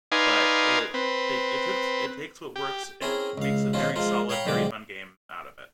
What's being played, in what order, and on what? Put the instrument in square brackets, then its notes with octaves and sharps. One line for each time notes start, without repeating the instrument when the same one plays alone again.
[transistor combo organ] D#4 B4 D5 F5 G#5 C6
C4 B4
G4
[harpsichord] C4 C#4 E4 G#4 A#4
C#2 F5
B2 D#3 F3 C#4 F4 F#4
F3 G#3 F4 A#4
C#5 F5 G5 A#5 B5 C#6
B1 D3 F3 G#3 G4 D6